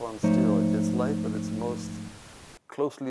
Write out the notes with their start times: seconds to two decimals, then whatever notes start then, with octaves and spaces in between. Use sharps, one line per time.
0.23 G#2 F3 A3 D#4 C5 C#5